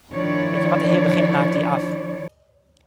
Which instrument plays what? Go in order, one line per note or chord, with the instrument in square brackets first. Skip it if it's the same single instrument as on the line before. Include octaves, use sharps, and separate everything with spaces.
[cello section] D#3 F3 D4 E4 C#5 D5